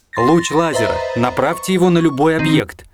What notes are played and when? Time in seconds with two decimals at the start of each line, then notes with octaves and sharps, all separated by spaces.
0.13 C6 A6 A#6
0.73 B4 C5 D#5 E5 A#5 A6
1.52 C#6
2.39 D#3 C4 D#4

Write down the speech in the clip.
луч лазера. Направьте его на любой объект.